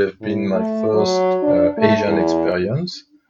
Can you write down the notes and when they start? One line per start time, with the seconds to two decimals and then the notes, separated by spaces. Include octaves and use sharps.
0.21 A2
0.53 A3
0.94 F#3
1.42 D4
1.77 A3
2.08 E2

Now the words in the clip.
have been my first uh, asian experience